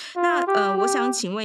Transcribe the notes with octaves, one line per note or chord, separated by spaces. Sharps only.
F4
G4
G4